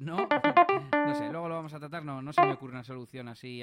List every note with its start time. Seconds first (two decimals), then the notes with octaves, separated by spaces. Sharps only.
0.18 G4
0.31 D4
0.44 D4
0.57 F4
0.69 G4
0.93 D4
2.38 F4
2.43 G4